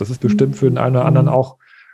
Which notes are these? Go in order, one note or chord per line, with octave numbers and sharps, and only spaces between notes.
G#3
E3
D#3